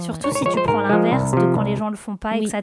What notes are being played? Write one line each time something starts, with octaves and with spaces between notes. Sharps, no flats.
G#2 C#5
C#5
F3 G#3 C#5
C5
G#2 A#4
F3 G#3
C2
C3 F3
C2